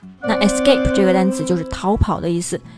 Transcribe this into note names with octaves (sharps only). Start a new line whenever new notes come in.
C4 C5 D5 F#5